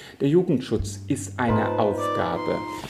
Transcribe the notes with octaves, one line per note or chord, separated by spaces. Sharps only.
G2
G#2 B3 D#4 F4 B4 C5 A5
D5
C6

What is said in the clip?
der Jugendschutz ist eine Aufgabe